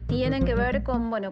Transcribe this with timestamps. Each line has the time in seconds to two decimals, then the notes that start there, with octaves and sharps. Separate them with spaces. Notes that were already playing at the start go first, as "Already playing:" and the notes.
Already playing: A#1
0.09 G#2 D#3
0.25 D#3
0.41 A#1 F3
0.57 G3
0.72 A#1 G#3
0.94 A#3